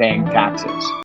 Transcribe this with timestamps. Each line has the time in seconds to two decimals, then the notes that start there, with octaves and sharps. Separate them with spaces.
0.11 E3
0.26 D4
0.54 E4
0.68 C#6
0.85 D6